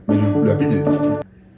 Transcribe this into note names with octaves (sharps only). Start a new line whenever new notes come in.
D4
D3
D3
D4